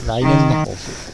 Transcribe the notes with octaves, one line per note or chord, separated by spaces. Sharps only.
D#3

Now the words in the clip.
来年の抱負。